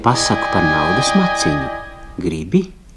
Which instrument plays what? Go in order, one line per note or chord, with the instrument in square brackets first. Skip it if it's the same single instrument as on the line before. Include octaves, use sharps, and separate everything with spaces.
[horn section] E4 D5 D#5 G5 G#5